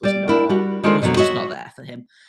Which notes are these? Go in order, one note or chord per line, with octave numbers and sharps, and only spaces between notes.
G3 D5
D4 E4 A#4
G3 F#4
D#3 G#3 D4 F4 A4 C5
F2 B2 D3 F#3
F#4 C#5 D#5 E5